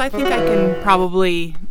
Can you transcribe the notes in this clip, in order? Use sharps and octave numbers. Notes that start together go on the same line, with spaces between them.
G#3
C#4
F#4
F4
E3